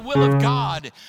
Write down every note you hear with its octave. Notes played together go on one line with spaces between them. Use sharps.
C#3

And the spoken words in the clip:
will of God,